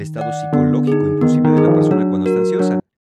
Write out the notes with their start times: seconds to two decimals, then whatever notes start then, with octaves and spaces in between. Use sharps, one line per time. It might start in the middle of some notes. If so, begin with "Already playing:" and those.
Already playing: D#3
0.18 D5 F#5
0.53 D3 B3
0.87 D#4 G#4
1.21 D#3 B3
1.44 D#3
1.57 D#4 G#4
1.68 F3
1.91 F#3 D4
2.26 F#4 A#4
2.59 F#3 D4